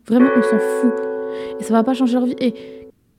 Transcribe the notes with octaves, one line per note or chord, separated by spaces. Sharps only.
C4 F#4 A4 B4 C#5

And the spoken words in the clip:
Vraiment, on s'en fout. Et ça va pas changer leur vie. Et